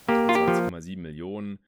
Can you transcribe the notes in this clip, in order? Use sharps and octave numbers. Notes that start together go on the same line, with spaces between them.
A#3 G4
F4
G4
F3